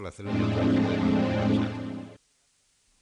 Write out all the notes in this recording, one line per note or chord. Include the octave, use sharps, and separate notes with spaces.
F2 A2 G#3 C4 D4